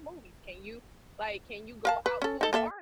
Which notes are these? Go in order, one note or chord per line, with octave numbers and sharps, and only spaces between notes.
A#4 F5 A5
B4
C#4 A4
D#4 A4
A#3 A4 E5